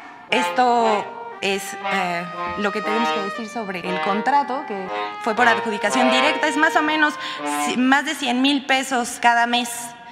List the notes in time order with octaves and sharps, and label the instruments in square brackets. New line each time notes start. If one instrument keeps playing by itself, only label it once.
[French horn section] F3 [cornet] G#4
[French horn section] G3 [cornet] A#4
[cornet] G4
[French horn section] G3 [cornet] D#5
[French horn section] F3
D#3
[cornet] D5
[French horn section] D#3 [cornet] A#4
[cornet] G4
[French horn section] G#2 [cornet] G#4
[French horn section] A#2 [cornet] A#4
[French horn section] C3
[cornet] C5
[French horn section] D3 [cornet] D5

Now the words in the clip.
esto es eh, lo que tenemos que decir sobre el contrato, que fue por adjudicación directa, es más o menos más de 100 mil pesos cada mes